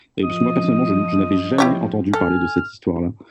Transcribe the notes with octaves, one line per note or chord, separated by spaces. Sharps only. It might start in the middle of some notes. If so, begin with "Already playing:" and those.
F3 D#5 D#6
E4 G4 C#5
A4 G#5 F6